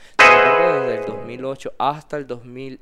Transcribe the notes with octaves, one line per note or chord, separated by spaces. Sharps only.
G#4 B4 C5 D#5 E5 F#5